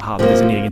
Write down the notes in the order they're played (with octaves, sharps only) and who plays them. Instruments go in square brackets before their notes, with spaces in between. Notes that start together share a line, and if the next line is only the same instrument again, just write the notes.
[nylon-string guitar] C3 F3 A#3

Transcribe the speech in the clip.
hade sin egen